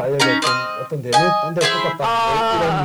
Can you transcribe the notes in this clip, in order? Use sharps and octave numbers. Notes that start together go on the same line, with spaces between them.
C#4 D#4 A#5
C4 D#5 D6 F6
D#5 G#5
E4 G#4 C5 E5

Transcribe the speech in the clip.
알려졌던 어떤 데를 딴 데를 꺾었다 아.